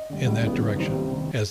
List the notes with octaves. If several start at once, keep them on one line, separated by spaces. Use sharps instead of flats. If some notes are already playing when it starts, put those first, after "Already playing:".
Already playing: D#5
D3 G3
C#2
C#3 E3 G3 B3
G2
D#3 G3 C4 D#4
C2
C3 D#3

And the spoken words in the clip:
in that direction as